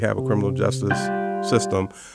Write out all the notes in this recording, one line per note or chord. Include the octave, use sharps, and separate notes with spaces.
C3
G3 F4 G5 F#6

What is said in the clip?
have a criminal justice system.